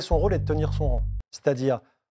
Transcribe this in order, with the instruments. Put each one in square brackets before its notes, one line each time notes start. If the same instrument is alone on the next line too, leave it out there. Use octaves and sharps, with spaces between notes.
[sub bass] G1